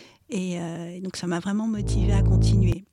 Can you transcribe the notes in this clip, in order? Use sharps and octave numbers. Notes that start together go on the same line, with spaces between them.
A1